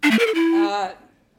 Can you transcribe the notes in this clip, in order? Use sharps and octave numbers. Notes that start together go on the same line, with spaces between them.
D4
A3
A#4
A4
E4